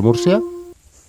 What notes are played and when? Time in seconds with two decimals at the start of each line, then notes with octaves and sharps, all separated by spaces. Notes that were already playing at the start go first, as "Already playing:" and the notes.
0.04 F4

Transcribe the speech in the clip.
el Múrcia?